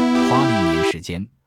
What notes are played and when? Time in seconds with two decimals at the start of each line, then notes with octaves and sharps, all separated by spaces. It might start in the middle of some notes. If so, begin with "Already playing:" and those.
Already playing: B3 E4
0.15 G4